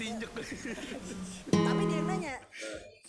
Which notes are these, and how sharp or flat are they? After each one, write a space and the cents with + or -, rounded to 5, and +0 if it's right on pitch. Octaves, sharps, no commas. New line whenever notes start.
E3 +35 G#3 +0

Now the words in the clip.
Diinjek. tapi dia yang nanya